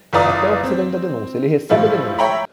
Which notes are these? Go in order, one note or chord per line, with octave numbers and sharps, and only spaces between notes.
F#1 F4 B4 D5 A#5 D#6
C4
A2 F3 G3 E4 F4
C#5 E5 G5 A#5 B5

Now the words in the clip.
até o recebimento da denúncia. Ele recebe a denúncia.